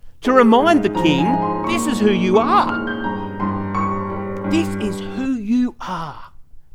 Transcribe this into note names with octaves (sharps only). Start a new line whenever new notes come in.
G#3
G#2
F3 A#5
G#5
G#2
C6
A#2 C#6
A#2
G#3 C#6
C6
G#3 F6
G6
G2 A#5
G2 C6
G3 C#6
G3
G2
G2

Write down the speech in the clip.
to remind the king, this is who you are. This is who you are.